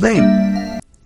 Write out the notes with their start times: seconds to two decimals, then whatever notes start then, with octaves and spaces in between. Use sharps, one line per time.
0.15 G3 A#3 D4 E5
0.56 F5